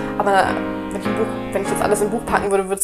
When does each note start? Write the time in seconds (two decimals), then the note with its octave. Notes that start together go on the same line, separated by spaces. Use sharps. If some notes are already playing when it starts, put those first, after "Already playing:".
Already playing: C#3 G#3 C4 D#4 A#4
0.46 G#2 G3 C4 D#4 A#4
1.05 A#2 G#3 C4
1.65 D#3 A#3 C#4 G#4 C#5
2.28 D#3 G3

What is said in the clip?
Aber wenn ich ein Buch, wenn ich das alles in ein Buch packen würde, würde es